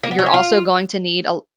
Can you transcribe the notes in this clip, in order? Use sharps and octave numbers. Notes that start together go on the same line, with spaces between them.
A#3
B3
F#3
C#4
F4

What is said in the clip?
You're also going to need a,